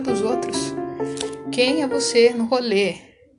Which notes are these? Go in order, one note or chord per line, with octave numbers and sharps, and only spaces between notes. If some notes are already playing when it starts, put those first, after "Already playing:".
G#1 G4
F4
C#3 E4
F4
C#3 A4
A4
C#3
B4
A#4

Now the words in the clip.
dos outros. Quem é você no rolê?